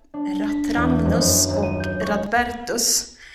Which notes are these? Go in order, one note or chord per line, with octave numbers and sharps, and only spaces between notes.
D4
B6
E2
F2
F#2
D#1
D#7
G6
C#6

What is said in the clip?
Ratramnus och Radbertus,